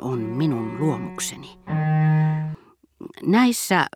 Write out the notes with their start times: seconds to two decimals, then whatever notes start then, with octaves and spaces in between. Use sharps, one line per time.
0.13 F#3
1.67 D#3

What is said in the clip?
on minun luomukseni. Näissä